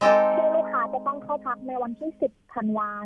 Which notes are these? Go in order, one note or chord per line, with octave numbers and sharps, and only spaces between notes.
G#3 C4 D#4 G4 A4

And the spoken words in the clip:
ที่ลูกค้าจะต้องเข้าพักในวันที่10ธันวา